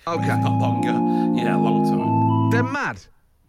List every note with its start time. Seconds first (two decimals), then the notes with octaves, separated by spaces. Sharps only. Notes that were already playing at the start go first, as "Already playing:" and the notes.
0.11 A2 E3 G3 C4 G#5
0.74 F3 A#3 D4 F4
1.36 D#3 G#3 C4 F4 G#5
1.98 A2 E3 A3 C4 E4 A5
2.30 B5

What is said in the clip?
Okay. If not longer. Yeah, a long time. They're mad.